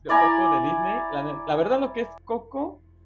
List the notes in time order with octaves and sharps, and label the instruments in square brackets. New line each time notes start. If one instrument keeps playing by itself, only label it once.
[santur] E4 D5 G#5 A#5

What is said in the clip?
Coco de Disney. La, la, verdad, lo que es Coco,